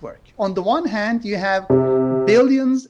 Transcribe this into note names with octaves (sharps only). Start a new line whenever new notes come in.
C3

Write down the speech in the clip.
work. On the one hand, you have billions